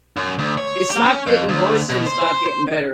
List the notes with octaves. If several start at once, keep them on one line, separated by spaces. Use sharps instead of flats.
F#2
D2
C#5
G4
C#4
F2
D2
B2
C5
C5
C5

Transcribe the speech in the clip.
it's not getting worse and it's not getting better.